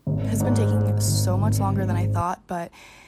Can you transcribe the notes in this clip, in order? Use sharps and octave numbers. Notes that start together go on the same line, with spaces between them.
G#1
G#2
G#2
G#1
G#1
G#2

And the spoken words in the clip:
has been taking so much longer than I thought, but